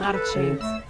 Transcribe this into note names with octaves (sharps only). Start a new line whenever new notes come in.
G4
A4 B4
C#3
A3 E6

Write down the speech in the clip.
Not a chance.